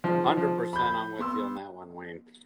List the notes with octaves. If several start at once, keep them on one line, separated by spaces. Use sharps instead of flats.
F3
F3
B5 G6
B3 C6 E6